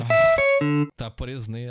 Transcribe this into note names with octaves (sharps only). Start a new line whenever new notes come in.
E5
C#5
D3